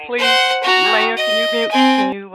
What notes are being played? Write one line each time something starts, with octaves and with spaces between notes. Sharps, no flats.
C5 F#5
F#4 A#5
D#5
C4 G#5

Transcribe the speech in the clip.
Please, Leah, can you mute? Can you?